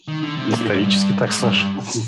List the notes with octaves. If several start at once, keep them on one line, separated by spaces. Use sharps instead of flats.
D#3
D3
C3
A#2
G#2
G2
G#2
G2
G2